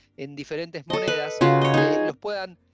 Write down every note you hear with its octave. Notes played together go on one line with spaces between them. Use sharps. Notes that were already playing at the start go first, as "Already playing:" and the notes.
A4 D#5
B4
C#3 F4 F#4
C#5 D#5
D#4 G#4